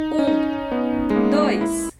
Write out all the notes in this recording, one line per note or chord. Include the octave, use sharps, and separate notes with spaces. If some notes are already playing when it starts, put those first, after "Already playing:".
Already playing: D#4
C#4
D#4
B3
G#3
A#3
E4